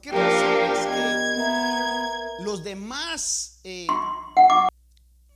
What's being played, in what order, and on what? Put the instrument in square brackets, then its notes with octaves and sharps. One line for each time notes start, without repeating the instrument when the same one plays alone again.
[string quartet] F3 A#3 D4 [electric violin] G4 A#4 [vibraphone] G5
[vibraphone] B3 D#5 [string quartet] G#6
[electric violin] B3 [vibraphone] A#4 E5 A#5
[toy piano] C6
F#5
D6